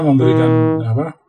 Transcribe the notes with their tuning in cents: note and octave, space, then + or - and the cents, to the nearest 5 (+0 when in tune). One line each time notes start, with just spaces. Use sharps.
D#3 +40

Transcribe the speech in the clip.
memberikan apa